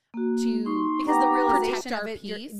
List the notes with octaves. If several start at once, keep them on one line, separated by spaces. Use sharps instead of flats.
A#3 F#4
D#4 C6 C#6
B3 G4 A#5
F#4 B4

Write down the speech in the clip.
to Because the realization of it, peace.